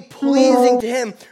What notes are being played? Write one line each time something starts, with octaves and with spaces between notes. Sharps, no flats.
C#4
C4
B3